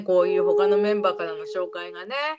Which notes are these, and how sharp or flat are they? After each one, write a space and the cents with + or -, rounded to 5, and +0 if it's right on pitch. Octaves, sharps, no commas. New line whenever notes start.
G#4 -5
G#4 +45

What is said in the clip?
こういう他のメンバーからの紹介がね。